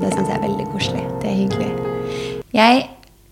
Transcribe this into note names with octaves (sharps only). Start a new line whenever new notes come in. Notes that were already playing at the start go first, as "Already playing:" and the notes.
Already playing: D2 C#3 E3 G#3 A4 A#4
D2 C#3 E3 G#3 A4
C2 A#2 F3 A#3
C2 A#2 F3 A#3 G#4
G#4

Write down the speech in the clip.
Det syns jeg er veldig koselig. Det er hyggelig. Jeg